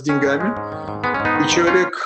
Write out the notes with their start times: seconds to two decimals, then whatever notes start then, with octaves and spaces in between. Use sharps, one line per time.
0.09 D#3 C#4
0.25 G#2
0.40 G#3
0.57 G#2
0.72 D#3
0.88 G#2
1.04 G#3 B3
1.14 C#4
1.20 G#2
1.25 B3 D#4
1.36 D#3
1.52 F2
1.67 A#3 C#4 F4